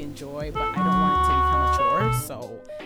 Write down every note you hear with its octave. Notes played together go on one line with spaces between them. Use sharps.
A4
F#3 F#4
D2
C#5
B2 A4